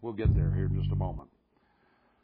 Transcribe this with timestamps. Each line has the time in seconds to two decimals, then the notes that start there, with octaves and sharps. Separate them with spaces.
0.25 G1